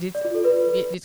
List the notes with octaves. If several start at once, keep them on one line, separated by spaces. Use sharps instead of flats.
D5
F4
A4
B4